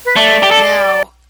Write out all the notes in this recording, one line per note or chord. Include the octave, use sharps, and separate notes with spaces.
B4
A3 D5
G4
A4